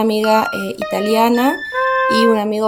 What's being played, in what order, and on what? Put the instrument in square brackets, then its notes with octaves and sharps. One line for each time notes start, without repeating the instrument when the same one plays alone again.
[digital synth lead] F6
D#5
A6
[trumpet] C5